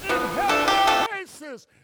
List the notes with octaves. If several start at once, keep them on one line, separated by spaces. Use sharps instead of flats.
D3 F3 B3
D3 F3 A3 D4 A4
G4
C3 F3 A3 A4